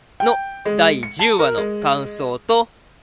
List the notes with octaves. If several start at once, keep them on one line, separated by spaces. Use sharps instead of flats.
G5
G#3
C#7
A5
A#4
G#3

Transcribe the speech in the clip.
の 第10話の感想と、